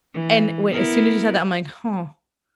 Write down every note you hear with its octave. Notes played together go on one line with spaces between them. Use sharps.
E3
B3 E4 A#4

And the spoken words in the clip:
And when as soon as you said that, I'm like, oh,